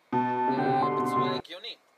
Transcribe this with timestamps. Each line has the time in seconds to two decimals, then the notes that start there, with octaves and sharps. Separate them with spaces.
0.13 B2 A5
0.36 A5
0.48 C3
0.57 D3 G5
0.66 C3
0.81 B2 D3 C6
1.00 B2
1.05 C6
1.16 B2 D3